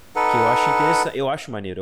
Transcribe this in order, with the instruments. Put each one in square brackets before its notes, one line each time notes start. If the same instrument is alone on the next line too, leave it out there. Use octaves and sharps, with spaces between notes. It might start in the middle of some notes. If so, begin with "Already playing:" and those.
[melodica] D#4 A4 B4 F#5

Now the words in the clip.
que eu acho interessante, eu acho maneiro.